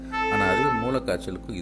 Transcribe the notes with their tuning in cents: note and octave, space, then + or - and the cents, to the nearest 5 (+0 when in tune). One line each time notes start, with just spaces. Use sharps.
A4 -5